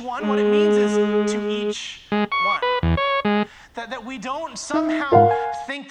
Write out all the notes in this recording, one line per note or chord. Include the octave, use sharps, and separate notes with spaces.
G#3 G#4
G#3
C#6
B4
E2
C#5
G#3
D#4 E5
G#2 F4 A#4 F5 F#5
G#5